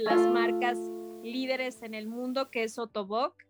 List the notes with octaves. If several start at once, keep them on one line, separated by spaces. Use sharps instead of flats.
A3 F4